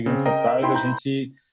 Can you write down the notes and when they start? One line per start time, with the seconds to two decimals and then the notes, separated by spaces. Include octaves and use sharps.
0.06 C#3 C4
0.25 A#4 D#5 G5 A#5
0.47 E5
0.62 C4 D#4 E4 G5 B5 C6
0.75 A#5 B5 G6